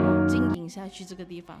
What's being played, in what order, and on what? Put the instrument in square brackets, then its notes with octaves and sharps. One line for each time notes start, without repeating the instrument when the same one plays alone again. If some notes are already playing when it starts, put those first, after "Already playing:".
Already playing: [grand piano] F#2 D#3 F#3 A#3 A#4